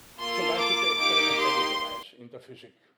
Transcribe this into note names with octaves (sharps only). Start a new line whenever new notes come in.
A#3 F4 A4 C6
D6
A#3 D#4 G4 D6
C6